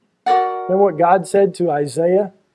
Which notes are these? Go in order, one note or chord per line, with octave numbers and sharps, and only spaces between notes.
F#4 A#4 D5 F#5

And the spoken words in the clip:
Remember what God said to Isaiah?